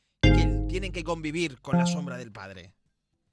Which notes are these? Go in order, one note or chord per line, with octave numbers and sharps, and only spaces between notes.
G1 G#2 F5 G6
F3